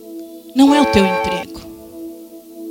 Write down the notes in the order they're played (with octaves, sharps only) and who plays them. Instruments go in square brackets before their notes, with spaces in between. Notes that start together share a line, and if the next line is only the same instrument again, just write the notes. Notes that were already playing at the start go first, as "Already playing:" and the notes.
[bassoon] A4 [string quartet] C#5 G5